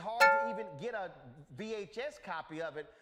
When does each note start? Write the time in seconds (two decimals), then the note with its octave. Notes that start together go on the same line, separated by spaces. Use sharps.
0.20 C#5 A5 F6 A6 C#7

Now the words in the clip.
hard to even get a VHS copy of it.